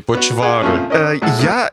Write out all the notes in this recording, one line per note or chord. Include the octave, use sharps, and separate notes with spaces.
B3 F#4
G#4 F#5 G#5
F2 A#2 C#3 F3 A3 C#4
C#4 A#4 D#5
A2 G#3 F#5 A5 E6
D#2 A2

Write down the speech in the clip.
почвари. е, я,